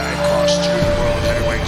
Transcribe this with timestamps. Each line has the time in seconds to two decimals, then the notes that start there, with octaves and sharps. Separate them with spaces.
0.18 D5
0.50 D5
0.82 D5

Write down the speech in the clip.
I cost you the World Heavyweight